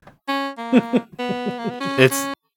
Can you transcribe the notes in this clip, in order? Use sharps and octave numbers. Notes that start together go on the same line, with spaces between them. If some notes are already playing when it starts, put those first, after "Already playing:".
C#4
A#3
B3
A#3
B3
C#4
C#4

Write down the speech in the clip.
it's